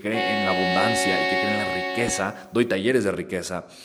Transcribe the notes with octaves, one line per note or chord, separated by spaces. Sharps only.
C#4 F#4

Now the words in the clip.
cree en la abundancia y que cree en la riqueza, doy talleres de riqueza.